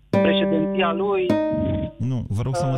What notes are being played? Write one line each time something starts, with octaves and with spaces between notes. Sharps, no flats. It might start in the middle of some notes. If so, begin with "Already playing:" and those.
G3
D#4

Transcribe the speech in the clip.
președinția lui Nu, vă rog să mă Uh.